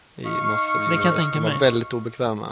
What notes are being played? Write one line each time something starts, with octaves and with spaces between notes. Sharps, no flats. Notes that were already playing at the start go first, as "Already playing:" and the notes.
D#4 F5 C#6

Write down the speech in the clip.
i Masters of Det kan jag Universe. tänka De var mig. väldigt obekväma.